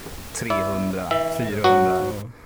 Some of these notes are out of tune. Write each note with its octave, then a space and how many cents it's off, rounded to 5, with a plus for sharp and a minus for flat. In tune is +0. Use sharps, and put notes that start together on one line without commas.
E4 +0 D5 -35
E3 -35 E5 +20
F#3 +0 F#4 +0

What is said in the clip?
300, 400. Ja.